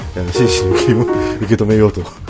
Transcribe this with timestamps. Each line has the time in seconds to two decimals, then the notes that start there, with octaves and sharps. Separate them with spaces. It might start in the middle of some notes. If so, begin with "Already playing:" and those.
0.35 F#4 A#4
0.71 F4 G#4
1.08 D#4 F#4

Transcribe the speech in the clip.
あの真摯に受け受け止めようと